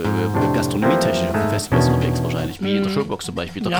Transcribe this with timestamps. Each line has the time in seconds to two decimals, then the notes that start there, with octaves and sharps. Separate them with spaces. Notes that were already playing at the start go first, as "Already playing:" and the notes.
0.05 G#2
0.34 F2 A2 C3 D4
0.82 E3 F3 G3 A3 A#3 C4
1.34 G#2 G#3 A3 A4
1.72 E2 B2 D#3 C#4 D4 A5